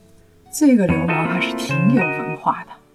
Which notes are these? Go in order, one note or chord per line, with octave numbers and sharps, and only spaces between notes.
F2 B3 C#5
D#4 F4 F#4 A4 D#5 E5
A3 A#3 C4 E4 F4
C#3 C5
F#4 A#4 D#5